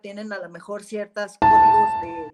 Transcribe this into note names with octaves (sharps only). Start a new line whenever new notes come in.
A5